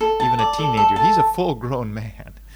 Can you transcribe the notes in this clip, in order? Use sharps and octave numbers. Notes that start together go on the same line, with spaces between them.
A4
A5
D5
A4
A4
A5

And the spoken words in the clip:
even a teenager. He's a full grown man.